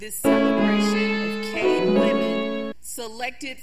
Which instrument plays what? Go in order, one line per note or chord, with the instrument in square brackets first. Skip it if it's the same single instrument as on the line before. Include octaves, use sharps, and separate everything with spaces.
[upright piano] A3 C#4 [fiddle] E4
[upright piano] G#3 [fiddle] G#4
[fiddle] A4
[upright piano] E4
[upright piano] D#4 F#4 [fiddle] B4
[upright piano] F#3
G#3
[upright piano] A3 C#4 [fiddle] C#5